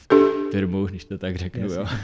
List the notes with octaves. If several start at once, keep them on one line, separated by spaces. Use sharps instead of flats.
D4 G4 A4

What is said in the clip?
firmu, když to tak řeknu, jo.